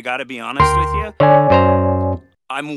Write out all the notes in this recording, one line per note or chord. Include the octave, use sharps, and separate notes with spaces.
D2 A#4 G5 C6
D3 C#5 D5 G#5
F#2 C5 A#5